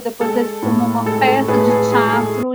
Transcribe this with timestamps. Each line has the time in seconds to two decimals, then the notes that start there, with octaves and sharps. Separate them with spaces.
0.20 G#3 A4
0.63 A2
1.05 G#3 A4
1.28 A4
1.48 A2 G#4 B4
1.70 G#4
1.91 G#3 G#4
2.08 G#4
2.13 A4